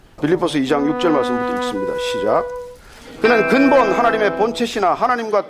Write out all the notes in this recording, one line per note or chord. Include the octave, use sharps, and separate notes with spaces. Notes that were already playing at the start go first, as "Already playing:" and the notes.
D3
B3
B4
E3 C4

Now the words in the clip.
빌립보서 2장 6절 말씀부터 읽습니다. 시작. 그는 근본 하나님의 본체시나 하나님과